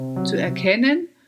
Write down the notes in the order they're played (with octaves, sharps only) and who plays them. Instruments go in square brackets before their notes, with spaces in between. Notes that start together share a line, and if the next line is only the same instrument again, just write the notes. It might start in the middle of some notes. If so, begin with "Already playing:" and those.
Already playing: [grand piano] C3 [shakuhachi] C4
[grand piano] F#3
[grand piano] C3 [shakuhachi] C4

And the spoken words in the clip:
zu erkennen,